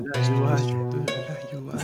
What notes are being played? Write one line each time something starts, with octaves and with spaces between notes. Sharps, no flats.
B2
C#5